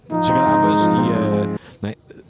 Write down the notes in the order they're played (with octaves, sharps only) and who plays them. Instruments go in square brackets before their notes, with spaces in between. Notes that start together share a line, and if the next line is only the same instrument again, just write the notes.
[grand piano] F3 [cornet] D#4
[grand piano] C4
G#2
G#3
F3
C4
G#2
G#3